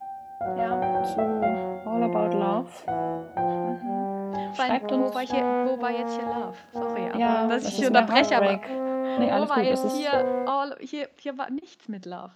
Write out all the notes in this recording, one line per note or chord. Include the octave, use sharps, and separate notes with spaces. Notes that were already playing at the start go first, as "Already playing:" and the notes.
Already playing: G5
F5
F#3 F#5
F5
F#5
G5
G5
E5
F#3 F5
F3
E3 F#5
F3 G5
G3
G#5
G#3
B3 G#5
A#3
G#5
A#3 G5
A3 F#5
G3
G#3 E5
C4
D5
C4
B3 C5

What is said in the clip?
ja. zu All About Love. Mhm. Vor allem, Schreibt wo uns. war, hier, wo war jetzt hier Love? Sorry, aber ja, dass das ich hier unterbreche, aber. Nee, wo alles war gut. Jetzt hier, all, hier, hier war nichts mit Love.